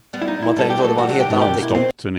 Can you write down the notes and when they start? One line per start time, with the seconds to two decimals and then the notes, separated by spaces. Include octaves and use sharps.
0.13 G3 B3
0.22 E4
0.28 D#4
0.43 E4
0.56 G3 B3 A4
0.70 G4
0.78 F#3 A3
0.84 A4
0.98 E3 G3 F#4
1.09 D#3 F#3 F#4
1.19 C3 E3 G4
1.30 B2 D#3
1.42 G4
1.63 E4
1.75 C4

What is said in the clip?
och man tänker så, det var en helt annan teknik.